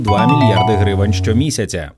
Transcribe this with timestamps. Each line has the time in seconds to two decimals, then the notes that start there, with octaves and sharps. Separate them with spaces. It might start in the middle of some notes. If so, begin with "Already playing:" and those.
0.08 F#2 F#5 B5
0.17 F#3 A5 D6
0.24 E3
0.29 B2 A5 D6
0.41 A2 E5 A5
0.56 F#5 B5
0.65 A2
0.73 F#2